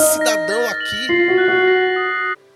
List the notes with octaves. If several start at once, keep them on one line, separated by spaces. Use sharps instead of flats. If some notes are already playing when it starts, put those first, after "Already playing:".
Already playing: D#4 F6
A#6
A6
F#7
F4 C7
F#4
F#6
F#4
A#6
D#6